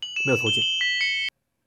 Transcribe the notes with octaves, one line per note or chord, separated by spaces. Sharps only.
F#7
E7
G7
F#7
B6
C#7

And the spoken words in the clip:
没有投进，